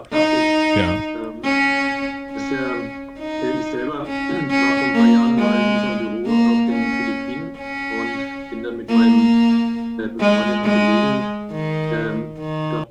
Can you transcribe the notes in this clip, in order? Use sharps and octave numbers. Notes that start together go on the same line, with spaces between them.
D#4
C#4
C#4
D#4
C#4
C#4
A#3
G#3
A#3
C#4
C#4
A#3
G#3
G#3
D#3
D#3